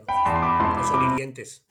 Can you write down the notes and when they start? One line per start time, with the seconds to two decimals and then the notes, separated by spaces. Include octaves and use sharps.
0.08 G5 B5
0.25 E2 A5 C6
0.36 C6
0.42 B5 D6
0.60 E1 A5 C6
0.77 B5 D6
0.94 C3 B5 D6